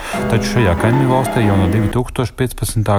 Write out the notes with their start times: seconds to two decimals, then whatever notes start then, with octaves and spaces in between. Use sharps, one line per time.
0.13 C2 B2 G#3 F5
0.56 B5
0.77 A1 G#2 F3
0.93 A5
1.10 G#5
1.26 F5
1.42 A1 G#2 E3